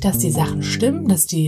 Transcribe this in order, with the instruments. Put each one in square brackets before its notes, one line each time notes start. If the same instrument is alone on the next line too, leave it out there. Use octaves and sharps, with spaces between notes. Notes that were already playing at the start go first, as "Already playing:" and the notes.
Already playing: [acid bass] C3
[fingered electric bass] A#2
[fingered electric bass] G2 [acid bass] D3
[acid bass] D#3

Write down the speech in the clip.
dass die Sachen stimmen, dass die,